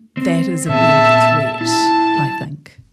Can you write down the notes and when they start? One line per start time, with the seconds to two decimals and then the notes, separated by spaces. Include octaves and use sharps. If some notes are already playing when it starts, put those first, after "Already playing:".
0.17 C4
0.69 A#2 B3 G#4 E5 A5
1.61 E4 A5